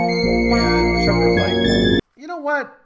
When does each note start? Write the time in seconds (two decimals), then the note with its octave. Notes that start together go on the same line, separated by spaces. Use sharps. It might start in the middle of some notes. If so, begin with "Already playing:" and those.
Already playing: F3 A#3 C#7
0.08 C7
0.23 A#1
0.50 A#3 C#7
0.79 A#1
0.94 C#7
1.07 A#2
1.36 F#2 G#6
1.64 G#1 A6